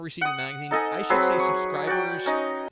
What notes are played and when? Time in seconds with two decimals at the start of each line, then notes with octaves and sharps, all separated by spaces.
0.21 F#5 D#6
0.71 D#4 A4 D#5 G#5
1.10 F#3 C4 G#4 B4
1.40 C#6
1.87 F#4 D5 G5
2.26 C#4 D#4 D#5